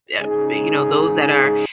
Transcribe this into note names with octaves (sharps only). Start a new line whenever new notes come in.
C#3 G#3 D#4 G#4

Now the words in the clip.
uh, you know, those that are